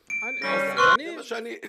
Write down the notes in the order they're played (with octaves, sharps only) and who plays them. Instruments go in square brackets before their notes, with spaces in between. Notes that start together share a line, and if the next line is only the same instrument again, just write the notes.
[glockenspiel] D7
[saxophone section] G3 C#4 [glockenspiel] A#6
[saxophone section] C4 B4 [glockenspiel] C6 C#6 F6